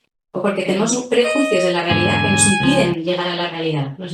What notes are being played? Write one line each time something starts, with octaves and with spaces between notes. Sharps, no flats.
D#5
E2 G#2 D3 G#5
C#2 F3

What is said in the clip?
O porque tenemos prejuicios de la realidad que nos impiden llegar a la realidad, nos